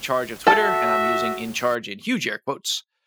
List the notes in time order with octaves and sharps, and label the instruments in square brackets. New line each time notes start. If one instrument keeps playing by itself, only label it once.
[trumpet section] F#4 E5 [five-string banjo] A4 A5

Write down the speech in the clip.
charge of Twitter, and I'm using in charge in huge air quotes,